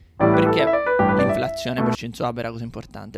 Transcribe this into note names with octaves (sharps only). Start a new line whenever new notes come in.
A1 A2 E3 G3 D5
B4
A4
E4
E5
D5
B4
A1 G2 G3 G4
B4
D5
E5
B2 A3